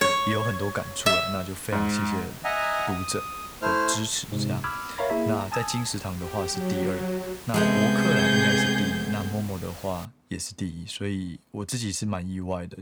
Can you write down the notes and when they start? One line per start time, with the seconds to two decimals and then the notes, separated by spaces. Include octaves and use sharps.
0.01 C#5
1.06 E5
1.72 G#2
2.44 D#5 E5 F#5 G#5 A#5
2.91 D#6
3.62 A3 E4 C5 F6
4.32 G#2 C3
4.64 B5 D6 E6 F6 G#6
4.98 A#4 C#5 E5 F5 A#5 B5
5.10 A#3 E4 G#4 E5
5.39 A#5
5.52 G#5 A5 D#6 E6 G#6
6.15 G4
6.51 F#3
7.54 C3 G#3 A3 B3 G#4 G6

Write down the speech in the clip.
也有很多感触了。那就非常谢谢读者。的支持，这样，那在金石堂的话是第二，那博客来应该是第一，那默默的话也是第一，所以我自己是蛮意外的。